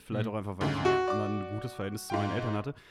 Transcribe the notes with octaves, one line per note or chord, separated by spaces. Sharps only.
D2 G#2 C#3
F#4
D5 D6
G#2 F4 G5